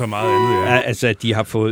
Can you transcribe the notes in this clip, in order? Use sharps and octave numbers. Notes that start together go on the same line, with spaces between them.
F#4 B5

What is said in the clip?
så meget andet, ja. Ja. Altså, at de har fået...